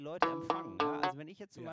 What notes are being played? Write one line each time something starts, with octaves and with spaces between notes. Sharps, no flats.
E3
E3
D3
F#3